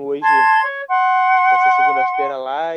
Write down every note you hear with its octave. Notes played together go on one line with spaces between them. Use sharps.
A5 C6 G#6
C#5
F#5 C6